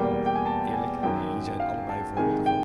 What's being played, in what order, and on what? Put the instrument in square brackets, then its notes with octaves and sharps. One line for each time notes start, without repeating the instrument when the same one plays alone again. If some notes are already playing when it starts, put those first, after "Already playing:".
Already playing: [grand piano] E2 B2 G3 A#3 G5
G5
G#5
A5
G#5
F#2 D#3 F#3 G5
F5
A5
C3 D#3 G#3 G#5
G5